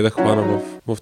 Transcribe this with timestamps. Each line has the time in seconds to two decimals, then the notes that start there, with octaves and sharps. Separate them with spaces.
0.17 F#3 C#4 E4 F#4
0.32 E4
0.42 F#3 D#4